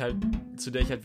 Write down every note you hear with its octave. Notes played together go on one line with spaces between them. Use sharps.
G3
A3
B3
C4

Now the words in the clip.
halt, zu der ich halt